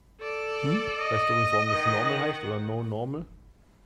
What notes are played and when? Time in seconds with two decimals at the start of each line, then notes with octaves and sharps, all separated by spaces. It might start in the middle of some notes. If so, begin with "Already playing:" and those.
0.20 A4 D5
0.99 D#5
1.70 D#3 F#5